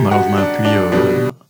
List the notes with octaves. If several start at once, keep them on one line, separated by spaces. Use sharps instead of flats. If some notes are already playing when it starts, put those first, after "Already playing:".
Already playing: F#2 G4
F#4
D4
D4
B2 G3 D4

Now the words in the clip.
Mais alors je m'appuie euh,